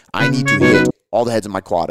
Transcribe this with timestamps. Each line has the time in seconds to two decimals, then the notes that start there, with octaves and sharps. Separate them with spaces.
0.19 C#3 B4
0.46 C#5
0.60 F#3 B3 D#4 C#5
0.74 B4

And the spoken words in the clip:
I need to hit all the heads of my quad.